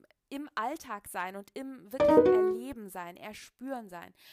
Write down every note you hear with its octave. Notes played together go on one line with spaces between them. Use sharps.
D5
D#4
B4
F#4